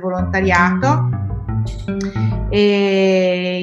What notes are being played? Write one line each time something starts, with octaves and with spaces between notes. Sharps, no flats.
F2
F2
F#3
B2
G2
A#1
A2
G1
G3
A2
G#1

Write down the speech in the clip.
volontariato e